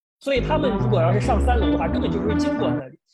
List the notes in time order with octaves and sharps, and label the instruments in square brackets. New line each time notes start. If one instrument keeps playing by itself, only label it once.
[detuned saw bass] G#1
G3
B2
C#2
D4
C2
E2
D4
B2